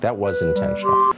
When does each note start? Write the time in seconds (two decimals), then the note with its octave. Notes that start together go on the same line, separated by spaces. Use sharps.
0.25 B4
0.55 G3
0.83 G4 C6